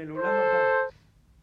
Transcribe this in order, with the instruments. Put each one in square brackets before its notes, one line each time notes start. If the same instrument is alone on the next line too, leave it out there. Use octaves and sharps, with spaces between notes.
[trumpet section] A4 C5